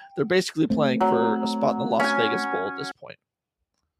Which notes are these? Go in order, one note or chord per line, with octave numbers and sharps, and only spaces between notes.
A3 C4
F#3
C#4 G#5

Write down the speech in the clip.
They're basically playing for a spot in the Las Vegas Bowl at this point.